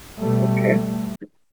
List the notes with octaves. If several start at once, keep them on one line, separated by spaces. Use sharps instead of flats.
B2 G3 A3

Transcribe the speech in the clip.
Okay. Is